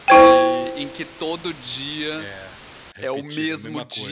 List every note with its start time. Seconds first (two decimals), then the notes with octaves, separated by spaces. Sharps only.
0.08 E4 C5 G5